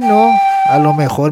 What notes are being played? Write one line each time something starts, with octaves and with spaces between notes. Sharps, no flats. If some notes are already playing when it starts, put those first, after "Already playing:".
G5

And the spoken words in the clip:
no. A lo mejor